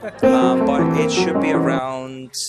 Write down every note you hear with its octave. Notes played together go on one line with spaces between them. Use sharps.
A#3 C4
F#3
A3
E3
A#3
F#3
G#3 C#4
E3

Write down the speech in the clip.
um, but it should be around